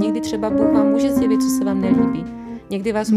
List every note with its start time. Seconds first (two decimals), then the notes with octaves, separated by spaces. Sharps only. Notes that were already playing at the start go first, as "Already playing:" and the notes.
Already playing: D#4
0.50 C#4
0.61 D#4
0.73 C#4
1.16 C4
1.82 A#3
1.91 C4
1.98 A#3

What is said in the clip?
někdy třeba Bůh vám může zjevit, co se vám nelíbí. Někdy vás hmm.